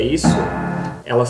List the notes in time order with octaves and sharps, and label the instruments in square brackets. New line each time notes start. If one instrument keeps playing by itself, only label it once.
[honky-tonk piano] F#1 B1 F2 G#2 D#3 F3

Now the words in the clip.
isso, elas